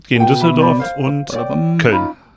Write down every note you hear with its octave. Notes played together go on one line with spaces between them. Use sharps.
G5
E5 B5
C5 D5 B5
C5 F5
C#5 D5 G5
C#4 D#4 F4 B5